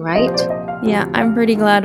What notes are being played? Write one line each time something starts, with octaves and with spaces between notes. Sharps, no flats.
C2 A#2 F3 C4 G4 D#5
C5
D5
C5
D#5
F5
D2 C3 F3
F5
D#3 A#3 F4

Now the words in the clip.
right? Yeah, I'm pretty glad